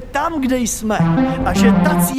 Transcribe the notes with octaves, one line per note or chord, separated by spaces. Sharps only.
E3
C4
F1
G3
F3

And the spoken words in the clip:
tam, kde jsme a že tací,